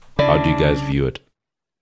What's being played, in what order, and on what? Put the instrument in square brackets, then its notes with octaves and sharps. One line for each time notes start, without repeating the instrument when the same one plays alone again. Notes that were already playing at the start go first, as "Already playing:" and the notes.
[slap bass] C#3 [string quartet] D4 [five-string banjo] E4 D5